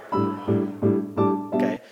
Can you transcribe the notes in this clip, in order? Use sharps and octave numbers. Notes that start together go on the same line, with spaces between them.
A2 G3 D4 B5 E6
A2 G3 D4
A2 G3 D4
A2 G3 D4 A5 D6
B2 G3 D4 E5 A5